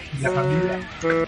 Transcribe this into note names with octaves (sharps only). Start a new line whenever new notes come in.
F#3
E3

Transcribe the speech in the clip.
La familia.